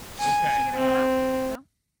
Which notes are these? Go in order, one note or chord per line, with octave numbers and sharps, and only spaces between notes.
G#5
C4